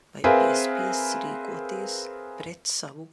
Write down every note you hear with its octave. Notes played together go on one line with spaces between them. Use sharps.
C4 G#4 A#4 B4 E5 F5